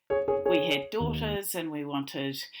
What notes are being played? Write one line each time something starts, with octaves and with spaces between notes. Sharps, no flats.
G#4 C#5
G#4 C#5
G#4 C#5
D#2 D#3 A#3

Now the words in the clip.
we had daughters and we wanted